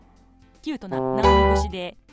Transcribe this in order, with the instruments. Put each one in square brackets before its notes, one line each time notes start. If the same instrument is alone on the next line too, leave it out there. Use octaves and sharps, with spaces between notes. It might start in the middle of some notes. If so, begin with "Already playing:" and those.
[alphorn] C3
[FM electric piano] D2 G4 G#5 [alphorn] G3 [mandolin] B4 B5